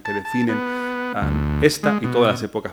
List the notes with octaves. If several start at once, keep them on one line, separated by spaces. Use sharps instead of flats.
A5
A5
B3
D2
G#3
B2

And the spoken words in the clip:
que definen esta y todas las épocas